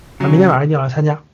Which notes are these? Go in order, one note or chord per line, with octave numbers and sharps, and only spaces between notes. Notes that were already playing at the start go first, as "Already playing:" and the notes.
C#3 F#3